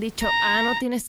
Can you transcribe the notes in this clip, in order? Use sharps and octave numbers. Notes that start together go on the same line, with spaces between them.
A#5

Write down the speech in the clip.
dicho, ah, no tienes